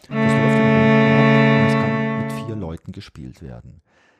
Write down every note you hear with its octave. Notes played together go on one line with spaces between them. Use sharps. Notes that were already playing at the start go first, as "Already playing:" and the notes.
C#3 A3